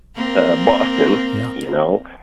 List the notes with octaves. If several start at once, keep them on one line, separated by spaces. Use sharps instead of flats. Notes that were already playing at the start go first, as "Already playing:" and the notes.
A#3 C4 A#4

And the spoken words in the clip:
uh, Boston. Yeah. You know,